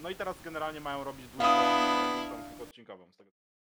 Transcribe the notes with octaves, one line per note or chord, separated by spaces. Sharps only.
B3 D4 E4 F5 D#6